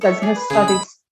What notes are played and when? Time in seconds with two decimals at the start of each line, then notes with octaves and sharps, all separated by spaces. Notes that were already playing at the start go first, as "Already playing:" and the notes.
0.01 A4 C#5 E5
0.22 G#4 D5
0.36 B4
0.50 C#3 G#4 D#5
0.68 B5